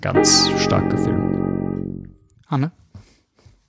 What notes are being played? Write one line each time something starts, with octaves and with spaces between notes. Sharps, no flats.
F#1 D#4 G4 G#4